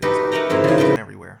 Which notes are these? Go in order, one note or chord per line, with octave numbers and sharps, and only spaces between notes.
D#4 F#4 G4 A4 B4
A#4 B4 E5 F#5 G5 A#5
F2 G#2 C4 E4
A2 C#3
F2 B4 G5 A5